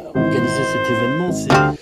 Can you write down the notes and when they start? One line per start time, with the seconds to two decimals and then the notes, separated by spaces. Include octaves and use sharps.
0.15 G#1 E3 C5
1.28 G#1
1.50 D2 F3 G3 C4 F5